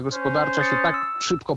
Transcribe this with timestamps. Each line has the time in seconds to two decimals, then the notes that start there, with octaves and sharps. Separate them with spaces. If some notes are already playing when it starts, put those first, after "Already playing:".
0.10 C#4 C5
0.59 D#6 A6 C#7
0.94 E6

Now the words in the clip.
gospodarcza się tak szybko